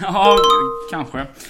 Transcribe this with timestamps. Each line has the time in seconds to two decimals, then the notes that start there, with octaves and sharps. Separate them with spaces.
0.25 A#4
0.31 C6
0.37 E6
0.44 C6
0.50 D#6